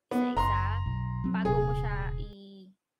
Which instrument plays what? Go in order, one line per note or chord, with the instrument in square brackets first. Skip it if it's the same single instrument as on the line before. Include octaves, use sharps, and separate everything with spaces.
[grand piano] B3
[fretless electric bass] F#1 [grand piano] A#5 C6
[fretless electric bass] B1
F#3 C4
[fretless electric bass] D#1 C3 [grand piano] G#4